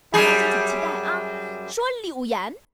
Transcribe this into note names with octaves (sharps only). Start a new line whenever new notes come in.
F#2 G3 G#4